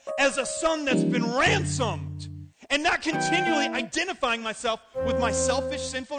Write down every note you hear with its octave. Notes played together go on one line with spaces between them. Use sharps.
C#5 D#5
E3 F3 G3 A#3 C#4 D#4
F#2 D3
D#3 F#3 B3 G5
A#3 E4
E2 C4 C5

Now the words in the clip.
as a son that's been ransomed and not continually identifying myself with my selfish sinful